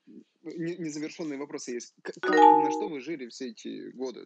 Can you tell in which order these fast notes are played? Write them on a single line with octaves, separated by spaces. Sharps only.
F#4 D#4 A#4 G#5 A5